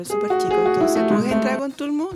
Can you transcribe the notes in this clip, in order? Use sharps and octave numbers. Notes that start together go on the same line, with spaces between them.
G#4
F#4
G#4
F#4
E4
A3
G#3
A3